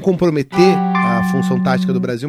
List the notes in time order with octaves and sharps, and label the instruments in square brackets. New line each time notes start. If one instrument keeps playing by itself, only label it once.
[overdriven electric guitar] F#3 [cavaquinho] G4 F#5 B5
[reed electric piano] C6 D6 A6